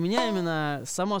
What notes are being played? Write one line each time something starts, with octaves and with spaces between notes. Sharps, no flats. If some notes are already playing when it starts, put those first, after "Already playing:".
E4